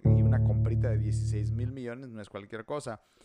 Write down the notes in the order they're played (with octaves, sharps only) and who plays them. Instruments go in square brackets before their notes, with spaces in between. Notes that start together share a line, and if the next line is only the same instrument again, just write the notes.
[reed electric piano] D2 A2